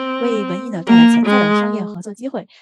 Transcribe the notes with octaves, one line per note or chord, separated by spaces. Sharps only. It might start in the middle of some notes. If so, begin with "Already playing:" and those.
Already playing: C4
A#3
G#3